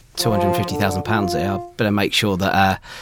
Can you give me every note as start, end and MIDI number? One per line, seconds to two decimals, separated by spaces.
0.19 0.67 53
0.68 0.97 50
1.05 1.67 65